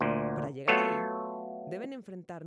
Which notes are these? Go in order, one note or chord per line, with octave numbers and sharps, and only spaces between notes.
D2 A#2
F#3 A3 B3 F4 A4 C#5